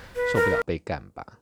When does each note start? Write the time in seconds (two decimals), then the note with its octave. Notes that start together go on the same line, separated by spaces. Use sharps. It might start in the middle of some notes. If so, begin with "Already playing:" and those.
0.16 B4
0.35 A#4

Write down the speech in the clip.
受不了被干吧，